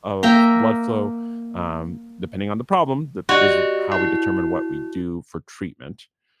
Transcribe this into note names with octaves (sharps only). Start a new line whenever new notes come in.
A#3 E5 G5 A#5
F#4 G4 D5 D#5
E4